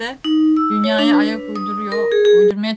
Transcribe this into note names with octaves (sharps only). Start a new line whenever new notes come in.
D#4
E6
C#5
D4
B4
D#6
A#4
G#4
G#4